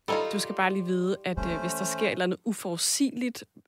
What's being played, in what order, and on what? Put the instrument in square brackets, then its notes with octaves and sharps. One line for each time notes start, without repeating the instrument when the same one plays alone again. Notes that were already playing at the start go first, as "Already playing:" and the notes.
[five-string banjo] G3 D#4 F4 [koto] A4 G#5 A#5
[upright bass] E3 A#3 [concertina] A3 C#4 C5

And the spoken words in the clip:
du skal bare lige vide, at øh, hvis der sker et eller andet uforudsigeligt